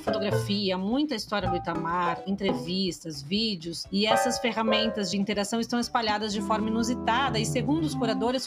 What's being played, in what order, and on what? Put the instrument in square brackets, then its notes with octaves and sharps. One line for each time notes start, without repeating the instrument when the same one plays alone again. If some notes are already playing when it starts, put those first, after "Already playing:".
[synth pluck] G#2 C#4 G#4 E5 D#6 G6
A#2 A4 C5 F#6
A#1 A2 G5 D#6
G3 D4 G#5 D#6 C#7
B4 F#5
E3 B3 C4 G#4 B4
[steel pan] C#5 D5 E5 G5 A5 D#6
C5 C#5 D#5 F5
[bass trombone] E2 [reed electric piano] G3 [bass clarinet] E4
[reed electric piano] D3 D#3
[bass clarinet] C4